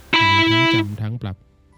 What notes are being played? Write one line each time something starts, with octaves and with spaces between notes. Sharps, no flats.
E4 B5